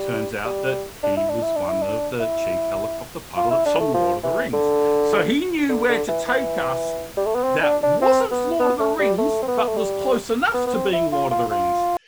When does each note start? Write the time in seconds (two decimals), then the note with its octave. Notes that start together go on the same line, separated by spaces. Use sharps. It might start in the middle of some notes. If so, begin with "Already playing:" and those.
Already playing: G3
0.45 G3
1.03 D4
1.17 E4
1.29 D4
1.42 E4
1.56 D4
1.68 E4
1.82 D4
2.20 E4
3.37 F4
3.51 E4
3.66 D4
3.80 A3
3.94 F3
4.23 E3
4.53 D3
5.69 D3
5.89 D3
6.08 E3
6.27 E3
7.17 G3
7.26 A3
7.35 B3
7.44 C4
7.63 D4
7.83 D4
8.02 C4
8.31 B3
8.60 B3
8.80 A3
8.99 G3
9.18 A3
9.43 C4
9.48 B3
9.68 A3
9.77 G3
10.54 B3
10.67 B3
10.74 C4
10.93 E4
11.12 F4
11.31 F4
11.51 F4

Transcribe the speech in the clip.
turns out that he was one of the chief helicopter pilots on lord of the rings. So he knew where to take us that wasn't lord of the rings but was close enough to being lord of the rings